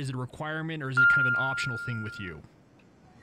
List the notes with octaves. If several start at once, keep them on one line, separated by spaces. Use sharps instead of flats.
F6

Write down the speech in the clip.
Is it a requirement or is it kind of an optional thing with you?